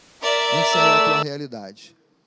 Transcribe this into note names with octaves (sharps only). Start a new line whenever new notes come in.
A#4 D5 E5
A3 E6